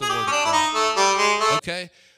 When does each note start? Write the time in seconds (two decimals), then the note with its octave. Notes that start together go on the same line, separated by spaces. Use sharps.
0.02 G#4
0.09 G4
0.27 C#4
0.32 D4
0.45 E4
0.53 D#4
0.75 A3
0.97 G3
1.18 G#3
1.40 A3